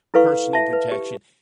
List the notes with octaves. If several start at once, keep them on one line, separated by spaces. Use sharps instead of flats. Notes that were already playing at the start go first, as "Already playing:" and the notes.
E4 A4 B4 F5 C#6
E5 A5
B4
G4